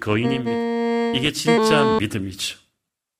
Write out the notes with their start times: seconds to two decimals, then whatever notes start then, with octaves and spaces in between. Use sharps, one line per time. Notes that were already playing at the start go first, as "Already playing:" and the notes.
0.23 A#3
0.46 A#3
1.48 A#3
1.58 A3